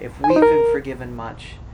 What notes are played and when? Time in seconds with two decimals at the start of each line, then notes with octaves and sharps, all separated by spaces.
0.24 G#5
0.30 C5
0.36 D#4
0.42 A#4